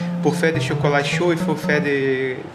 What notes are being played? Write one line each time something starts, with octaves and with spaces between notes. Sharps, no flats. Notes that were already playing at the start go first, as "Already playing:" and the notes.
Already playing: F3
C3
D3
D#3
E3
F#3
F#3
F3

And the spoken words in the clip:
Pour faire du chocolat chaud il faut faire des,